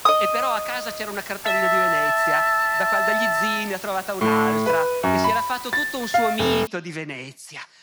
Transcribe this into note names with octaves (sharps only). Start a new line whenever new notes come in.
D#5 D#6
E5 A5
A2
B4
F#2
B5
A6
F5
F1